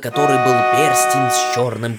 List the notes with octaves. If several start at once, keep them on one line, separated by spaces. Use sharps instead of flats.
F#4 D#5